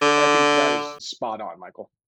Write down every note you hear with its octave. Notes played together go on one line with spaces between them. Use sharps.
D3